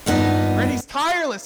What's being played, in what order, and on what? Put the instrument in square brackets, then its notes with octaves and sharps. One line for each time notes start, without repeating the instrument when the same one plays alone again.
[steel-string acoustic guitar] G2 A#2 B3 D#4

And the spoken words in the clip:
Right? He's tireless.